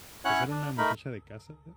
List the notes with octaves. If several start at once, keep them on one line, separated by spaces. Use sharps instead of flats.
C#4 E4 C#5 F#5 F#6
D4
A3 D#4 A#4 B5